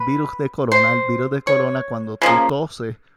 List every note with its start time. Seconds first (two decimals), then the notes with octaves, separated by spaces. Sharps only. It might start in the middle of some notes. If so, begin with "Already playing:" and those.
Already playing: B4
0.72 C5
1.47 C#5
2.22 C#3 F3 A#3